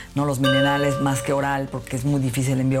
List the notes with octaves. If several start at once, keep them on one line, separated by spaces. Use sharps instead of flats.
C#5 D6 G6 F7 F#7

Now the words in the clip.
no los minerales, más que oral, porque es muy difícil en vía